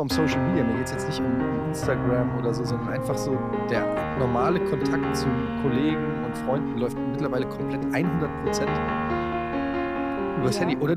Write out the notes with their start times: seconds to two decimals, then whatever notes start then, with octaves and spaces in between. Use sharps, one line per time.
0.10 F2
0.32 C3
0.53 C3
0.74 C3
0.96 G3
1.18 F2
1.40 D#3
1.60 C3
1.83 C2
2.04 C2
2.25 C2
2.46 D#3
2.67 A#2
2.89 C4
3.11 G#3
3.32 A#2
3.53 G#3
3.75 D#4
3.97 D#2
4.17 G3
4.39 G3
4.61 G3
4.81 C#3
5.03 D#2
5.25 A#3
5.46 A#3
5.67 D#3
5.90 D#3
6.10 A#3
6.32 A#3
6.53 C#3
6.74 C#3
6.96 C#4
7.17 C#3
7.39 G#3
7.60 C#3
7.82 C#3
8.04 D#2
8.25 D#2
8.47 G#3
8.67 D#2
8.88 D#2
9.10 F4
9.32 F4
9.53 C#4
9.74 F4
9.96 C#4
10.18 G3
10.39 F4
10.59 C3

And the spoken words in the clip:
um Social Media, mir geht es jetzt nicht um, um Instagram oder so, sondern einfach so der normale Kontakt zu Kollegen und Freunden läuft mittlerweile komplett 100 Prozent übers Ja. Handy. Oder